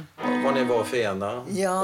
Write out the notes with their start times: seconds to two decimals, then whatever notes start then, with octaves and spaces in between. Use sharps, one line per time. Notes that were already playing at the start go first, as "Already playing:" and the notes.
0.19 B3 D#4